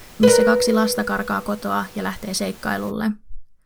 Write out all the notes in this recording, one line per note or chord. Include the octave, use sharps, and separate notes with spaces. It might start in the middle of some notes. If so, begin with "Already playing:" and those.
A#4 B4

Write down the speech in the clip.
missä kaksi lasta karkaa kotoa ja lähtee seikkailulle.